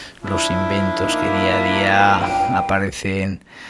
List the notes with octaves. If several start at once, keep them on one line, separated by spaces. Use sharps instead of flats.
F3 D4 E4
A#3 D#4 B4
G5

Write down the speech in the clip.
los inventos que día a día aparecen